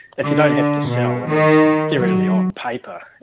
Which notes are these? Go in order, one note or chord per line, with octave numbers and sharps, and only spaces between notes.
D3
B2
D#3
F#3